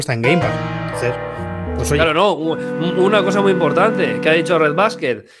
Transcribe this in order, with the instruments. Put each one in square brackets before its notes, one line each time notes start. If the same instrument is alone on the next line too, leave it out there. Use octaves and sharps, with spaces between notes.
[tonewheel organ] E3 [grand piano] B4 C5 F5
[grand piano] A#1 D#3 D#5
[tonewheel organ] B4 D5 A5
F#2 F3
D#2 B3 A4
[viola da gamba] D3 F#3 B3 [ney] B4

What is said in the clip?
está en Game Pass. Entonces, pues oye. Claro, no, una cosa muy importante que ha dicho Red Basket,